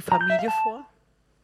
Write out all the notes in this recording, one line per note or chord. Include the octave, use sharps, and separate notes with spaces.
A#5
G6
E5
F5
A5